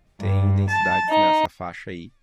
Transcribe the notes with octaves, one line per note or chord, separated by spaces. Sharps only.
G2
A5
D#4